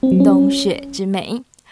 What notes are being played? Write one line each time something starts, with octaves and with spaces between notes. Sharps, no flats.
C4
F#3
C#4